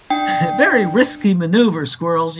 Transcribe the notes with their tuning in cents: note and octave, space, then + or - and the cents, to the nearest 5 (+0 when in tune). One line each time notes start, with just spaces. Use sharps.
D4 +25 G5 -5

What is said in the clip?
Very risky maneuver, squirrels.